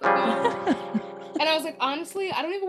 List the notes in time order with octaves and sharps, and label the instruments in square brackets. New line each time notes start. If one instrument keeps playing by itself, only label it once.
[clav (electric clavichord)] C#3 F3 G3 G#4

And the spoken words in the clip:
the phone. and I was like, honestly, I don't even